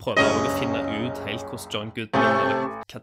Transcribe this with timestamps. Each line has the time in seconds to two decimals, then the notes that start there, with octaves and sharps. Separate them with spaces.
0.17 F#1 C#2 G2 C#4 D#5
2.14 A1 C3 A3 A4 G#5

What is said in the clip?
prøver også å finne ut helt hvordan John Goodman, eller hva